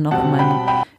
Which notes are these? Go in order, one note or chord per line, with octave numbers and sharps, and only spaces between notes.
B2 G3 C4 F#5 A5
G5 B5
G5 B5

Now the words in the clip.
noch in meinem